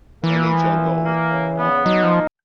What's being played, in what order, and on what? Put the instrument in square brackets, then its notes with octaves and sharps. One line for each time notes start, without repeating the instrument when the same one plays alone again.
[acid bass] E3 [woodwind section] A#3
[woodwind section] F3
A#2
A#3
C#3
B3
[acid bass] F#3 [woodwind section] D#4
[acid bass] F3
[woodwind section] A#3